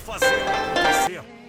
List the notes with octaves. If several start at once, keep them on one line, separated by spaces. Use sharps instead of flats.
C3 G3 C5
G4
A4
F4
C3 G3 A#3 G4